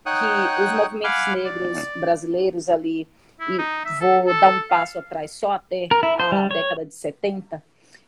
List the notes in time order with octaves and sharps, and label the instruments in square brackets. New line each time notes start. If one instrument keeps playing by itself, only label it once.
[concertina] D#4 C#5 F#5 G5 D#6 F#6
F5 F#5 G#5 B5 D6 F6
D5
[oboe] E4
D#4
E5
A4
A4
F5
[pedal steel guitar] A#4
E4
C5
G3
C#5